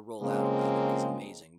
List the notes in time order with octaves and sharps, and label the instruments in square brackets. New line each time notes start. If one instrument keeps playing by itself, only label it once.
[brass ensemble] C#3 F3 G#3 A#3 C4